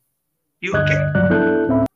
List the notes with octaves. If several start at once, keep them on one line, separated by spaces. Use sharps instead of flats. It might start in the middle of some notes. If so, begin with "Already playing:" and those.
D2 G2 D3 D#5 F#6 G#6
C#2 G2 F3 F#3 D5 F#6
B3 D4 E4 A4 F#6 G6
D2 A2 C4 C#4 E5 B5